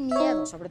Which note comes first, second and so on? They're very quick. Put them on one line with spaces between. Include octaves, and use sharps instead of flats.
E5 C#5 D#4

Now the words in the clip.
miedo, sobre